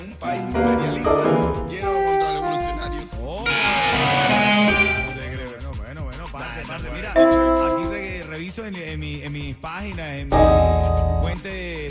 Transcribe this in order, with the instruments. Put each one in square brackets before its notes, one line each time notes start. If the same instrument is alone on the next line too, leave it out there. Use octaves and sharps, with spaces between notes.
[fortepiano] B2 F4
G3 A#3 F#4 B4
D2
D4 E4 A4 A#4 D5 D#5
E3 G3 G#3 A#3 C4
[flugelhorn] G4
F4
[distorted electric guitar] A#4 G#5
C#3 B3
G#3 G#5
G4
[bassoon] C4 [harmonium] E4 [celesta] E5
[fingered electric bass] A#1 E2 [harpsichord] D3 G#4 [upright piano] D#4 D#5